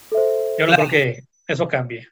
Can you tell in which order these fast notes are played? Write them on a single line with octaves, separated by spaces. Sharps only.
A4 E5 C5